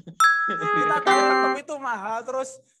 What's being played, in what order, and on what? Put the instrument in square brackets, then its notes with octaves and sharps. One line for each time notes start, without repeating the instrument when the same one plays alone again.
[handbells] E6 G#6
[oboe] G#4
[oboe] C4 [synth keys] G4 C7